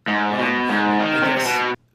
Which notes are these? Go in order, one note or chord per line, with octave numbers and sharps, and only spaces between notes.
G#2
B2
G#2
D#3
C3
C3
B2